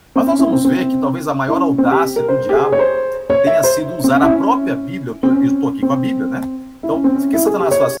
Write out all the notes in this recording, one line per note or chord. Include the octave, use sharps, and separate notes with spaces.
C4
C#4
E4
C4
C4
E4
C#4
C4
G4
A#4
C5
G4
G#4
C#5
C5
C#5
E5
C5
C4
C#4
E4
C#4
C4
C#4
C4
E4
C#4
C4
C#4
E4
G#4
G4
C#5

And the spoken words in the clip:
Mas nós vamos ver que talvez a maior audácia do diabo tenha sido usar a própria Bíblia. Eu estou aqui com a Bíblia, né? Então, o que Satanás faz?